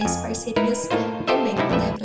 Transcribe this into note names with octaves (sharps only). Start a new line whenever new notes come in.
F2 G#5
D#4 E4 A#4 B4
A2 A#3 D#4 F4 C5
F4 G4 A4 C5 D#5 E5
F#2 C3 C4 D#4 E4
A#1 F2 A3 B4 E5